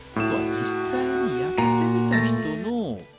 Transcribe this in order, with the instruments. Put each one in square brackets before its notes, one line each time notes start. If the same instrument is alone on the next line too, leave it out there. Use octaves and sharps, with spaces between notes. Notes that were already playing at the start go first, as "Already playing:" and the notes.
[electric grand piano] A2 E7 [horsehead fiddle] F#4
[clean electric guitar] A#2 [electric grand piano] A#5
[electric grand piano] A3 A6 A#6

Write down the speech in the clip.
あとは実際にやってみた人の